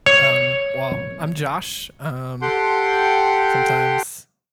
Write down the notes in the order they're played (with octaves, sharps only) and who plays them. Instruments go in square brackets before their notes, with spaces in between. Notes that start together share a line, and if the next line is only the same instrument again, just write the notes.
[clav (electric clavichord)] C#5
[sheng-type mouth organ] G4 A4 F#5 G5 C6